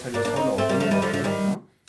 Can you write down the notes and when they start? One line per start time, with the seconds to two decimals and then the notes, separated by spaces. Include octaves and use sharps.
0.14 A#3 D4
0.25 A#3 D4
0.36 C4 D#4
0.58 A3 C4
0.69 G3 A#3
0.80 F3 A3
0.91 D#3 G3
1.02 D3 F3
1.14 D3 F3
1.24 D#3 G3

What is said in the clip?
hacer yo solo, o tú, o tú, ¿no?